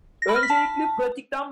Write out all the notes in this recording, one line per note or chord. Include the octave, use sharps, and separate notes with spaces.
A#6
B5
F6
B6
A5